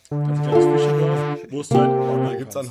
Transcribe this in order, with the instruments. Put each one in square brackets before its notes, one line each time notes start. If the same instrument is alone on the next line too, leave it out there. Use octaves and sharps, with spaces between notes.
[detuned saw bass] D3
[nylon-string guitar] F4 A4
[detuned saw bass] C3 [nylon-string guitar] A#3 G4